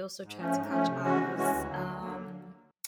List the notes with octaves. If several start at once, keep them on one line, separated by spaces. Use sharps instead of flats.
G#2
F3 A3 C#4
G#2
F3 A3 C#4
C3
E3 G#3 C#4 F#4
C3
E3 G#3 C#4 F#4
D2
D3 F#3 A#3
D2
D3 F#3 A#3